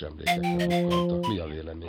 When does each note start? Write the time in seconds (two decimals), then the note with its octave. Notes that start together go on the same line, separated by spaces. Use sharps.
0.27 F3 F5
0.43 G5
0.60 D#5
0.70 F5
0.91 C6
1.24 B5